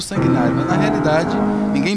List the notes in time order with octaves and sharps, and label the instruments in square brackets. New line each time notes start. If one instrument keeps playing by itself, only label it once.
[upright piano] F2 C3 E3
E1 D2 D3
G#1 G#2 G#3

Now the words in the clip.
sanguinário, mas na realidade ninguém